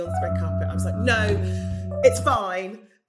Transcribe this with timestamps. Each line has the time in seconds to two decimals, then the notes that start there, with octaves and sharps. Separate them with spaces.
0.05 F#2 E5
0.14 F#5
0.22 E5
0.28 F#2
0.50 F#2
0.72 F#2
0.94 F#2
1.15 F#2
1.37 F#3
1.60 F#2
1.81 F#3
1.91 D5
2.03 F#2 E5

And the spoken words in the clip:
onto the red carpet, I was like, no, it's fine.